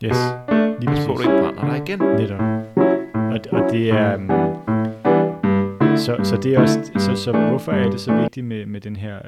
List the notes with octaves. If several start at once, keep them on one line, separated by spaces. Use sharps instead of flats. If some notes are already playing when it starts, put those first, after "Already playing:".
B2
A3 D4
D3
G3 C#4 E4
D3
G3 C#4 E4
A2
F#3 C#4 E4
A2
F#3 C#4 E4
A2
E3 G3 B3 D4
A2
E3 G3 B3 D4
G2
D3 A3 E4
G2
D3 A3 E4
G2
E3 A3 D4
G2
E3 A3 D4